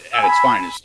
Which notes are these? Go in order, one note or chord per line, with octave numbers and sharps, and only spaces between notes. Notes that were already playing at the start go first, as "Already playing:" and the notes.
E6
G#5
B5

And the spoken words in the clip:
at its finest.